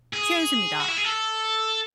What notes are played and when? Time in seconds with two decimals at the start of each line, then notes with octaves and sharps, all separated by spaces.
0.13 G#4
0.80 F#4
0.88 E4
0.97 G#4
1.05 A4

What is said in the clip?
최연수입니다.